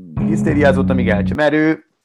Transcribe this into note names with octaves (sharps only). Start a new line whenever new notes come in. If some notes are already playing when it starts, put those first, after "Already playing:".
F1 G#3
B1 F#2 C#3